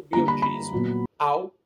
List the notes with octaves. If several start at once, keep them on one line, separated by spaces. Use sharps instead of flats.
D3 G3 A#3 D4 A#5
B5
B5
A#2 F#3 B3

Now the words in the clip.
biodiesel ao